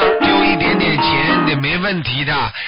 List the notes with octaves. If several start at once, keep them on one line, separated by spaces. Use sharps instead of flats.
A4 A#4 D#5 F5
D4 E4 F4 F5 F#5 G#5
F#2 D#3 E3 G#3
E3 A#5
G2 B2 D4 D#4 D#5